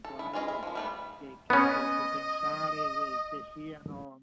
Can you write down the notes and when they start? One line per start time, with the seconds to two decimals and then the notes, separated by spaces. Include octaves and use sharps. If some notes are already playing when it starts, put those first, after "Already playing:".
0.05 A4
0.19 E4
0.33 C#4 F4 G#4 D5 D#5
0.48 E4
0.63 F3 A#3
0.75 G3 A3 B3
1.50 B3 C#4 D#5